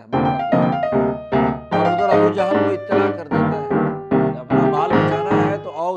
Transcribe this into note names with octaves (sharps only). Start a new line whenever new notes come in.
F1 F2 D3 F3 A#3 G5
G5
F5
F1 F2 D3 F3 A#3 D#5
G5
F5
D#5
D2 C3 G3 A#3
D2 C3 G3 A#3
G#2 F3 G#3 D#4 G5
F5
F5
G#2 F3 G#3 D#4 D#5
D5
G#2 G3 D4
G#2 G3 D4 D5
G1 G2 D#3 A#3 A#4
G#4
G1 G2 D#3 A#3 G4
C2 C3 D#3 G3 A#3
C2 C3 D#3 G3 A#3 G#4
G4
G#4
A#1 G#2 D#3 C5
G#4
A#1 G#2 D#3